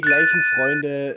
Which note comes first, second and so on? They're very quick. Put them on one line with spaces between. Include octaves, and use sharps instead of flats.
F#6 A6 D#7